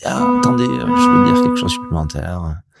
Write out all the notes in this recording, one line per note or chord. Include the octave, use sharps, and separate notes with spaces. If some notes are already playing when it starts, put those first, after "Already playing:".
B3
B3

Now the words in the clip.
Ah, attendez, je veux dire quelque chose supplémentaire.